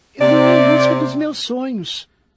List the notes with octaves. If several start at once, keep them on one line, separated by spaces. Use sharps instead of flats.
C3 D5